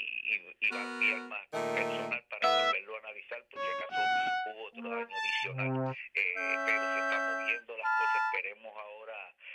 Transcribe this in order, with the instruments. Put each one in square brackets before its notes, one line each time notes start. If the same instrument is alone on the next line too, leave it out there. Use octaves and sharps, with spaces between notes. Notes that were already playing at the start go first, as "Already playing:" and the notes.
[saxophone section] B3 F#4 A#4
A#2 D#3 A3
[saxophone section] A2 B3 [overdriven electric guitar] E5
[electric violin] C#5
F#5
[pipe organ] A#3
A5
C3
[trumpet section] C#4 E5 [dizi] G6
[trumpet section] A5 B5 [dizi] F6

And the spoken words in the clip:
y, y va a enviar más personal para volverlo a analizar por si acaso otro daño adicional. Eh, pero se están moviendo las cosas, esperemos ahora,